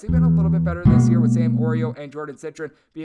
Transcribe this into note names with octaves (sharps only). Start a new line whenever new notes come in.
E2
B2 G#3 A#3